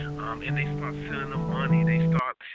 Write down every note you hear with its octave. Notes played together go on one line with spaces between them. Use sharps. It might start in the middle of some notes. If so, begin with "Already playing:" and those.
Already playing: D3
D3
G3
A3
G3
E3
G3
E3